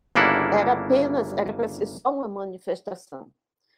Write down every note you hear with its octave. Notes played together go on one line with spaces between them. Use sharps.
G1 C#3 A#3 D4 E4 F#5